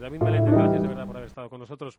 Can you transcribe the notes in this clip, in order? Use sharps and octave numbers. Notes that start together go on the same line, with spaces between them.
A2 F4
E4
D4
E3 G3 D#4